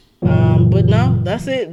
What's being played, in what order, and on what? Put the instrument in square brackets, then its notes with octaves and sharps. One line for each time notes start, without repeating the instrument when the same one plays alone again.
[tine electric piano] G#1 F#2 A#2 C#3 E3 F#3